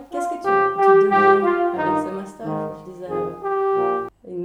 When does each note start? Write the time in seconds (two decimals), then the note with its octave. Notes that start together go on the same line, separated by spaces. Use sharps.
0.12 F4
0.44 F2 C#3 F3 G4
0.77 G4
1.09 G#2 F3 G4
1.43 F4
1.75 G2 D#3 D#4
2.42 G#2 D#3
3.07 F2 C3 D#3 G#4
3.40 G4
3.73 A#2 F3